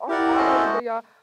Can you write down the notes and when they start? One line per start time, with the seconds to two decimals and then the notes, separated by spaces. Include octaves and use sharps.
0.08 E4 G4 A#4 D5 F#5
0.36 C#4 F#4 A4 C5 D#5
0.65 G#3